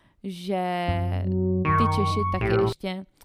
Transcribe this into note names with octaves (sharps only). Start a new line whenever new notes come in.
F#2 C4
F#3
F#2 D#3 A#3 C#6
A#1 A2 G4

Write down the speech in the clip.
že ty Češi taky ještě,